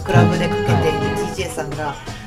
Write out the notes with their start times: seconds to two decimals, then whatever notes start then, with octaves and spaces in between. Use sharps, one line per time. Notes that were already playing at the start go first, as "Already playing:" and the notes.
0.11 G#2 E3 G#4
0.40 G2 E3 G#4
0.69 F2 C3 D#3
0.98 G#2 E3